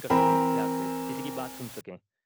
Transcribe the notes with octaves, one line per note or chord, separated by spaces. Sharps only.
E3 C4 A#4 B5